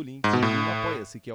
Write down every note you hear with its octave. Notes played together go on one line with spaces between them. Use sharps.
G#2
B2
A2